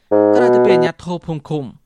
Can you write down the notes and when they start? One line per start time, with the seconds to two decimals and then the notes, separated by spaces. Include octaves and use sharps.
0.11 G#2
0.39 B2
0.69 B2